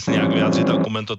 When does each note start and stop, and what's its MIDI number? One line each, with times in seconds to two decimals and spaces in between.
0.07 0.85 52
0.07 0.85 53
0.07 0.85 55
0.07 0.85 60
0.07 0.85 61